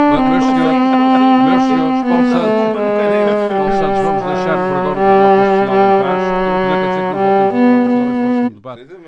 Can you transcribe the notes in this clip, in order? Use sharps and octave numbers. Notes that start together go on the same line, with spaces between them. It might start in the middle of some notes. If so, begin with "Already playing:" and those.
Already playing: D4
C4
B3
A3
G#3
G3
F#3
G3
G3
F#3
G3
B3
B3